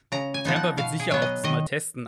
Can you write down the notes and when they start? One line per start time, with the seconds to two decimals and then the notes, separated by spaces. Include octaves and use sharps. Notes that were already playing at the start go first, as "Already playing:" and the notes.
0.12 C#3 A#5
0.34 G#5
0.45 F3 B3 D#4
0.56 F#5
0.78 B2 F5
1.00 G#4
1.11 F#3 B3 C#5
1.22 D#5
1.44 D#3 D#5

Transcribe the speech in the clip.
Tampa wird sicher auch das mal testen,